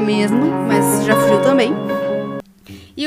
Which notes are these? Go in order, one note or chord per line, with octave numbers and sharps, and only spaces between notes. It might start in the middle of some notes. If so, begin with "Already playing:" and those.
Already playing: C#3 G#4
F#3
C#3
F#3
C#3 A#4
G#3
C#3 C#5
A#4
F#3 C#5
C#3
G#3
C#3 C#5
G#3